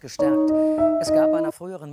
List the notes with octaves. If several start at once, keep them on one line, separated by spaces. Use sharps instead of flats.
D#4 C#5
D#5
E5
D#4 D#5
E4